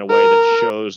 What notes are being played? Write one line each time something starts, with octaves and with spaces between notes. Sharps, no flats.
A#4